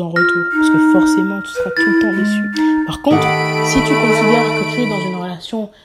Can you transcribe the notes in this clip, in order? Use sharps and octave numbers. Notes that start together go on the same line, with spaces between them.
F4 F6 A#6
D#4
B4
E4 A6
G#3
D#4
D#3 A3 G4 A4 F#5 B5 D7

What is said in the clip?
en retour. Parce que forcément, tu seras tout le temps déçu. Par contre, si tu considères que tu es dans une relation